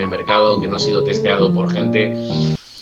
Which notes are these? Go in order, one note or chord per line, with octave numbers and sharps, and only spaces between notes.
C#6
B5
E1
C#3
A3
F3
A#2
D#2